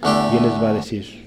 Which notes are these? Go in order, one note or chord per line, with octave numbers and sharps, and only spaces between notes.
E2 D3 A3 D4 G4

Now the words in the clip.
Y Él les va a decir,